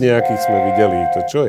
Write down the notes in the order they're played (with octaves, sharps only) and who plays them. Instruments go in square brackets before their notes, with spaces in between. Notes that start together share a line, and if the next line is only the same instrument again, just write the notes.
[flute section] C5 F5 F#5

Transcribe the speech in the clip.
nejakých sme videli. To čo